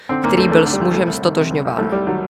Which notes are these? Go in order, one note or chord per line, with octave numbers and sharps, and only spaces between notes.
D3 C4
D2 A#3
D2 A3
D3 A3
D3
G3
D2
C2 A3
C2
D#3
C3
C2
C2
C2 A3
C2 G3
D#3 F#3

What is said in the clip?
který byl s mužem stotožňován.